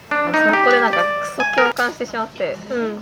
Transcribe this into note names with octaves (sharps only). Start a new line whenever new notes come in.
D4
D#4
G4
D5
G#5
A#4